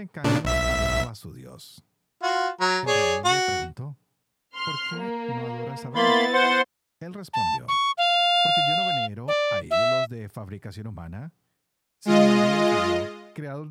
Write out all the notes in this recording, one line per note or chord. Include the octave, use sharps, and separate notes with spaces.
A#2 C#3 D4
B1 E5 B6
F4 F#4
F#3 A#5
G#4 C#5 D5
F#4
C6 F6
A#3
A#3 B3 E4 B5 C6 A6
C5 F#5 C6
A5
C#6
F5
D5
E5
G#3 F4 D#5